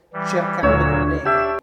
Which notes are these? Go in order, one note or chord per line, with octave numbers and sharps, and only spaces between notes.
E3 G3
D2 A#2 F#3 C#5 E6
D4 G4 E5 E7